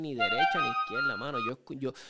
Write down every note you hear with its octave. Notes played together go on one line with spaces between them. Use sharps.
F5
G5
D#6
F6
D#6